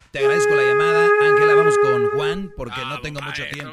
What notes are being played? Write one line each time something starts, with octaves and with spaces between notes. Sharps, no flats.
G#4